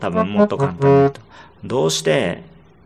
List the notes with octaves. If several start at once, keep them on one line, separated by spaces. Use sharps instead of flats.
A3
G#3
C#3
C#3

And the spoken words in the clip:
多分もっと簡単な人。どうして